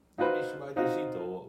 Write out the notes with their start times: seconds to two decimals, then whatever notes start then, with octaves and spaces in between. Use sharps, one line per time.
0.18 D#4 F4 F#4 B4 C5
0.76 C4 D#4 F4 F#4